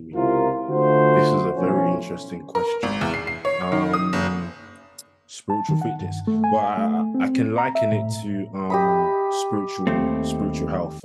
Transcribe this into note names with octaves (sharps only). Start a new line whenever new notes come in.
C#2 C3 E4 F4 A#4
D3 A3 F4 F#4 C5
B1 A2 F3 C#4
A#4
G#1
E2
C7
C7
C#5
D#3
D#6
F#1
A5
D#3
F#5
G2
A3
G#5
A3
C4
A#5
E5
A2
G4 D#5 B5
D#2 A3 C4